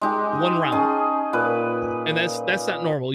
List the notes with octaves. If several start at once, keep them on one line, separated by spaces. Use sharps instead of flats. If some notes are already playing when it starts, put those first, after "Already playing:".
G#3 D#4 G4
C#4 G#4 D#5 A5
A#2 B4